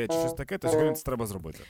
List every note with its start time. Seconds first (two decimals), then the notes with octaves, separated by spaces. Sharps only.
0.09 E3
0.65 E3
0.71 D#3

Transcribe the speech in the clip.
чи щось таке, то сьогодні це треба зробити.